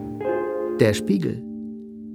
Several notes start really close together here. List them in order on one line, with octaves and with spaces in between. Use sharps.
G#4 C5 F4